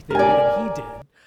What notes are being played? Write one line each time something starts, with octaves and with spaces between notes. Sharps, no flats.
A#4 D5 G#5